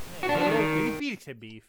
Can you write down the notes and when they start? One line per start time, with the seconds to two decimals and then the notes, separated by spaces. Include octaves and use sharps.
0.23 F#4
0.29 D4
0.35 F3
0.41 D4
0.47 D#3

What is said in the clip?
Ναι. Δεν λέω ότι Δεν υπήρξε beef.